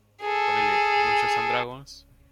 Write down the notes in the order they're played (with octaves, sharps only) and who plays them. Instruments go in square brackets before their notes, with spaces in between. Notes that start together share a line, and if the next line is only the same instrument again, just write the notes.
[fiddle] G#4 A4